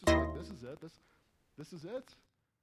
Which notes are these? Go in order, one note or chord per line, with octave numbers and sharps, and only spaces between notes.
D#2 E4 D#5 C6 A#6